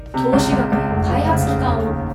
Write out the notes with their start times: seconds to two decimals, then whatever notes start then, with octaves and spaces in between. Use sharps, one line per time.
0.14 C3
0.33 C#2
0.52 C#2
0.72 C#2
0.91 F1
1.10 F3
1.28 C#3
1.48 C#3
1.67 D#2
1.86 D#3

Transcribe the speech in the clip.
投資額や開発期間を